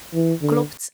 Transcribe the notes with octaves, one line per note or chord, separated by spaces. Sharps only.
E3
D3